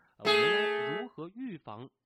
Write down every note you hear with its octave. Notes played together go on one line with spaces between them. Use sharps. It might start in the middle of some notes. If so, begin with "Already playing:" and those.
A3 G#4